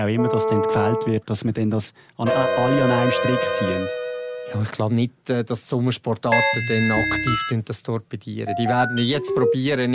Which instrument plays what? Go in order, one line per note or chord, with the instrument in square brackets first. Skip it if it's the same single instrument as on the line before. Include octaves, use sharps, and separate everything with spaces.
[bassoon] A3
[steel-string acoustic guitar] F#2 [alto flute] B4 [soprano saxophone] C5 [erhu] D#5
[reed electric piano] C#5 A5 [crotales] G#6 C7 E7
[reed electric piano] A#2
C2 G2 D#4
[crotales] E6
[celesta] F5
F#5
F#6
G7
F#4
G4
A#4